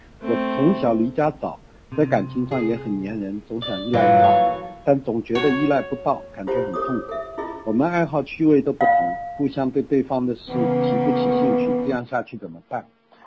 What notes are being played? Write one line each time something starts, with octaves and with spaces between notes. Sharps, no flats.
A3 C4
C3
G#4
D5
G2 A#2 E3 F#3 G3 A#3
A4 C#5
F#4 C#5
E4 F4 G4 C5 C#5 F#5
A4 C#5 D6 D#6
A4 E5
E4 F4 G#4 D#5
F5
C#3 E3 A#3 B3